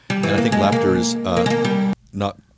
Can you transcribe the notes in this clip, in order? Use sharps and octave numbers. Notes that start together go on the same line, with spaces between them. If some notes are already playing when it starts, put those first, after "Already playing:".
G3
E3
A#3
G#3
A#3
A#3
G#3
A#3
G3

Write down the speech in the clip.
and I think laughter is uh, not